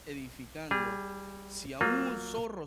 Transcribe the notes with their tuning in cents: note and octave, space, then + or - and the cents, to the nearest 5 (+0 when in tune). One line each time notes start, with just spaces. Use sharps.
G3 +0 G#4 -25
F#3 +0 A#3 -15 F4 +25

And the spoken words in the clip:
edificando, si aún un zorro